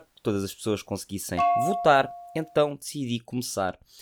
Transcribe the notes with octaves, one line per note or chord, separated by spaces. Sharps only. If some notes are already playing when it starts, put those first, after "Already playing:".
F5 C#6 E7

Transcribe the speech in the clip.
que todas as pessoas conseguissem votar. Então decidi começar